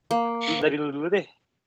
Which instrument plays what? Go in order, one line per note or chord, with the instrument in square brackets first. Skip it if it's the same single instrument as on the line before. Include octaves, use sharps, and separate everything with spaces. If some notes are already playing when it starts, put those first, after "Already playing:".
[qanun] A#3